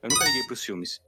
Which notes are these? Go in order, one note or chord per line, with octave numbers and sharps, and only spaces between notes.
B5
D#6
F#5
A#5